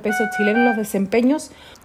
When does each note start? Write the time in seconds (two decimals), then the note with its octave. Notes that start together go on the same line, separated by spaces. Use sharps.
0.09 F#5
0.32 F#5
0.55 G5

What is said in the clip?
peso chileno en los desempeños